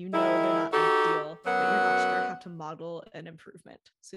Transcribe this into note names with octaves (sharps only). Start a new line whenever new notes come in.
D#3 G#3 E4
D#4 F#4 G4 A4
F#2 F#3 B3 F#5